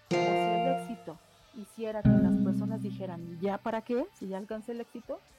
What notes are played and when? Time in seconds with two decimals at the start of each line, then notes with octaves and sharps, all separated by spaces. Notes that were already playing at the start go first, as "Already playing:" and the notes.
0.11 F3 A#4 F5
2.05 B2 G3 G#3 C4